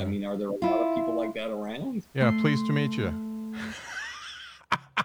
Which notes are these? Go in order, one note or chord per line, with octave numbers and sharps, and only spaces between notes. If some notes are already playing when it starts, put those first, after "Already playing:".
E4 F4
A3 C6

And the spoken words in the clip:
I mean, are there a lot of people like that around? Yeah, pleased to meet you.